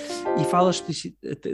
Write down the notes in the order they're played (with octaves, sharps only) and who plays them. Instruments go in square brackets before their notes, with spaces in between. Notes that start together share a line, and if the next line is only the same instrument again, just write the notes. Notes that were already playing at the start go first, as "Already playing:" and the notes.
Already playing: [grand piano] D4
F4
[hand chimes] F4 C5 D#5 A5 [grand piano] G4